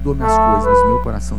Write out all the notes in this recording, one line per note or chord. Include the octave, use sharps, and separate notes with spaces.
A3
B4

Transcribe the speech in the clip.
dou minhas coisas, mas o meu coração